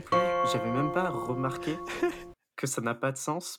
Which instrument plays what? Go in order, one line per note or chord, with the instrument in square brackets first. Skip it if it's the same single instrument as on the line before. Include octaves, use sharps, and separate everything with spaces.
[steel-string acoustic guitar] F3 [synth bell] C#6